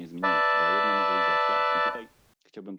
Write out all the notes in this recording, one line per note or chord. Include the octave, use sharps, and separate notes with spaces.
B4 D5 E5 A5